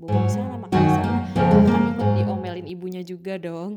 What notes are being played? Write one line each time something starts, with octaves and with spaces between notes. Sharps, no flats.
G#2 F#3
F#2 D#3 F#3 F#4
A#3
F2 C#3 F3 A#3
G#3
A#3
G#2 F#3